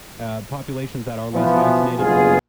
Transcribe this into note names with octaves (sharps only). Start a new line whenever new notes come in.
B2 E3 F3 B3
F#1 G2 B2 B3 F4 G#4